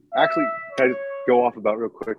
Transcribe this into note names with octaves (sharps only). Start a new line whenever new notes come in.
E5
C#5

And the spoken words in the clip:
actually, can I just go off about real quick?